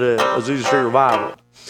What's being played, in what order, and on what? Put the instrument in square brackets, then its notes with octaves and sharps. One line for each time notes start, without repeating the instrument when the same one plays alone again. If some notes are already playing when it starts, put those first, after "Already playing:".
[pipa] C3 G3 C4
C3 G3 C4
C3 E3 G3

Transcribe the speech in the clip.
the Azusa Street Revival,